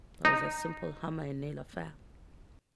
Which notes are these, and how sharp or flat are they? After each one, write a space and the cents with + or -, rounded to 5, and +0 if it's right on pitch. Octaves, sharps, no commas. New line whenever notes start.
D#4 -15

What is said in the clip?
that was a simple hammer and nail affair.